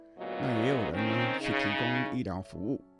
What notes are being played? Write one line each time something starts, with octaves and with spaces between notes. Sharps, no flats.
D2 A#2 F#3 B3 F4 D#5
D#3 C4 C#4
C#3 D#4